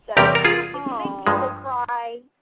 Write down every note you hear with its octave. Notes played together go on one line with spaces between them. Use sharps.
E2 C3 G3 G4 A#4
A#4
F4 G#4
G2 F3 G#3